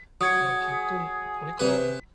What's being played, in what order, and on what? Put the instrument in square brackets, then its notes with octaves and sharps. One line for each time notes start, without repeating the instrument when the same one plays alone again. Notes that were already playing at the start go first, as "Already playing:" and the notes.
[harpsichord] F#3 [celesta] D#6 G#6 C#7
[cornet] G#4
[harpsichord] C3 B4